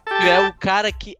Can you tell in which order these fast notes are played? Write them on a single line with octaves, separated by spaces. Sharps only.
A4 G4 A5